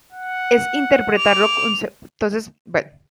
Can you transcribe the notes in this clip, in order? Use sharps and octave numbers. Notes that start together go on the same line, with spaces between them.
F#5
D6 F7